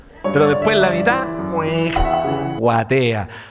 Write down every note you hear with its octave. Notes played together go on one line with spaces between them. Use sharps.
G2 C#5
D5
D3
E5
G2 D5
E3
F#2
E3
E2 F#5
E5
F#5
C#3 E3